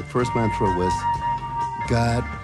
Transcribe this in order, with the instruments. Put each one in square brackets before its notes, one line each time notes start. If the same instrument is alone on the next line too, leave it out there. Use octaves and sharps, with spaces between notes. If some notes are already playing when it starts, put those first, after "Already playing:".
[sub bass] A#1 [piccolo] A#5
[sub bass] G1
D2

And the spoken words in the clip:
first mantra was, God,